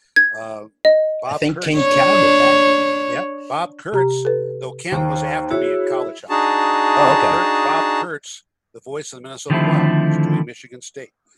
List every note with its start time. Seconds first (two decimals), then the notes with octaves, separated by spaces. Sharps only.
0.16 G#6
0.85 D#5
1.78 D4 C#5
3.92 C3 G4 A#5
4.25 A4 B4
4.92 D#2 D#3 C5 G5 A#5
5.51 E4 F#4 G#4 C#5
6.29 D4 D#4 F#4 G#4 A5
9.50 D3 D#3 F3 A3 C4 E4